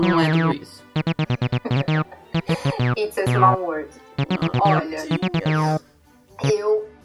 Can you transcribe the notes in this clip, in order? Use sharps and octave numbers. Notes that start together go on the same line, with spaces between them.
F#3
E3
D#3
E3
D#3
E3
D#3
B2
B2
B2
B2
C#3
D#3
E3
E3
C#3
B2
B2
C#3
F#3
E3
B2
D#3
E3
F#3
E3
D#3
C#3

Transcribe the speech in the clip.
não é tudo isso. It's a small world. Ai, Olha, eu,